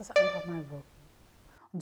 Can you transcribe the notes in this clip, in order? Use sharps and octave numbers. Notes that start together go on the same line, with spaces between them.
D5